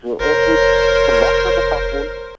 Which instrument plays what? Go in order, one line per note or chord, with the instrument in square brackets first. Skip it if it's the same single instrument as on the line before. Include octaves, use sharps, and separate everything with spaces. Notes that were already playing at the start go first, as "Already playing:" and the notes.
[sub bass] F1 [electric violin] A#4 C5 [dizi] C#5